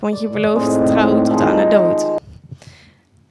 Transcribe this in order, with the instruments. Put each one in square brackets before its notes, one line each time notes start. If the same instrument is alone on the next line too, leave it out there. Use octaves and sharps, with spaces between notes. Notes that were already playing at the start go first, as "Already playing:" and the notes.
[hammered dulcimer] D5
[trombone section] A2 C4 D#4 [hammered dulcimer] G#3
[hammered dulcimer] D#3 F3 G#3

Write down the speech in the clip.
Want je belooft trouw tot aan de dood.